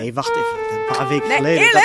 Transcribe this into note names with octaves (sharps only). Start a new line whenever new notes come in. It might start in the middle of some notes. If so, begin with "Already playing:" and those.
A#4
A4
G4
A4